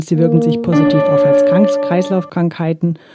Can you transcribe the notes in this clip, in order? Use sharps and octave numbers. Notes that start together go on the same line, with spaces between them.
A#3
D4 C#5